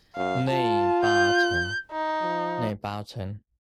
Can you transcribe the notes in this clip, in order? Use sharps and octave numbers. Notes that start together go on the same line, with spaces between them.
F#2 F5
F4 A5
G6
D#4
F3